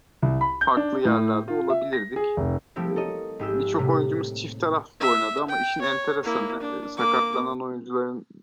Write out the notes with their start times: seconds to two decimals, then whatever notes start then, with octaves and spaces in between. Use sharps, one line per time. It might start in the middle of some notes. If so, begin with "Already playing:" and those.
0.22 C2
0.41 B5
0.61 G6
0.77 D4
1.05 A2
1.48 F4
1.70 E5
1.93 A#6
2.16 G#4
2.37 F1
2.76 F3 G3 A3 C4 E4 G4
2.96 A4 A#4 C#5 D#5
3.39 G#1 D#4 G4 G#4 E6 G6
3.78 A2 C3 G3 A#3
5.00 E5
5.49 G5
5.81 C#5
6.23 A#3 E4
6.61 D4
6.97 A#3 D6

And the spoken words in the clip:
farklı yerlerde olabilirdik. E, Birçok oyuncumuz çift taraflı oynadı ama işin enteresanı e, sakatlanan oyuncuların